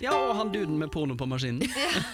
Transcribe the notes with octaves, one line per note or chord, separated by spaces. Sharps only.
G4 F5 A5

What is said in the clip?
Ja, og han duden med porno på maskinen.